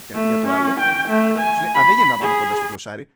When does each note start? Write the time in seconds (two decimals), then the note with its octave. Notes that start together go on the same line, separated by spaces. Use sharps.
0.14 A3
0.46 C#4
0.80 G5
1.09 A3
1.38 G#5
1.74 B5
2.21 G#4